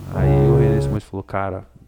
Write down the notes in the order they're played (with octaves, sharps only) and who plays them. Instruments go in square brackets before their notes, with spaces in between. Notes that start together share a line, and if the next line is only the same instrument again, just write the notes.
[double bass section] C#2 C#3